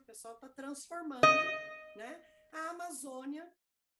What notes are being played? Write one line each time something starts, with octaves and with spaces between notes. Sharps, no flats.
D#5